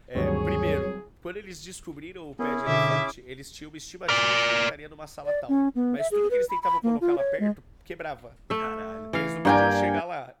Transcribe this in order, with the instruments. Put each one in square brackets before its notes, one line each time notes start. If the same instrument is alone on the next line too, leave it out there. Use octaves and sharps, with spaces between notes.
[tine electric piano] D2 G2 D#3 [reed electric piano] F#3 G3 C4 [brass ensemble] G#4 [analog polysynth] C#5
[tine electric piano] B3 A#4 [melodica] C#4 E4 G#4
[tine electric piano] B2 D3 [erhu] E5 [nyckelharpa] D6
[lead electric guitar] A#4 D5
[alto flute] D5
C#4
B3
E5
G#4
B4
B5
B5
A#3
F4
C#5
G#3
[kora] A3 E5
E3 F5
[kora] G2 D4 A#4 [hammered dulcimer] A#3 G5 G#5